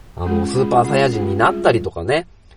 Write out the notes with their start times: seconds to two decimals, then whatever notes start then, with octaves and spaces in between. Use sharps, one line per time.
0.24 G#3 C#4 F4 G#4
0.54 G#3 C#4 F4 G#4
0.83 G#3 C#4 F4 G#4
1.13 G#3 C#4 F4 G#4
1.43 G3 C4 F4 G#4